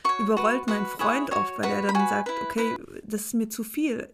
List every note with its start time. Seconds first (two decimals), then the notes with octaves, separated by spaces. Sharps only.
0.04 F#4 C#5 C#6
0.37 F#4 B4
0.68 F#4 B4 F#5
0.99 E4 G#4 C#5 F#5
1.31 F#4 C#5
1.63 F#4 B4 F#5
1.89 B5
1.95 F#4 B4 G#5
2.26 E4 B4
2.58 E4 B4